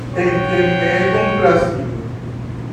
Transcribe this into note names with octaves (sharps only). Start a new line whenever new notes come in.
F#4 C#5 G5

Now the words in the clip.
en quien me he complacido.